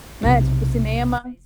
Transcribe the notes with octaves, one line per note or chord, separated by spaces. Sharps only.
B1 C3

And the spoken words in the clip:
né? Tipo, o cinema